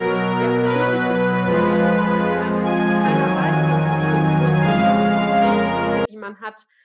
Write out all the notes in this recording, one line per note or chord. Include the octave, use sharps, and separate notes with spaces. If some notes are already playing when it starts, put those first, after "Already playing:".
Already playing: B2 F#3 A#4
B4
F2 F3 G#3
G#5
F2 D#3 F#3 G#5
F2 C#3 G#3 F5
A#4